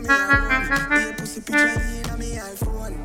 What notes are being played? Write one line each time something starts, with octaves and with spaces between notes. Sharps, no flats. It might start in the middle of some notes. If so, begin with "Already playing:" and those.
C#4
C#4
C4
C#4
D4
D4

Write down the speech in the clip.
me a room. Be a pussy picture in on me iPhone.